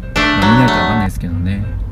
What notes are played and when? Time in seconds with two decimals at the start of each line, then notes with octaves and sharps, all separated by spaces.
0.16 A3 D4
0.42 F#3
0.68 A3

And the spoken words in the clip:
まあ見ないと分かんないですけどね。